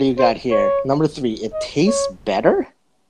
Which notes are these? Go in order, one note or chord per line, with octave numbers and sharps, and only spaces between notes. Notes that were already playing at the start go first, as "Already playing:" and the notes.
C5
C#5
D#5
C#5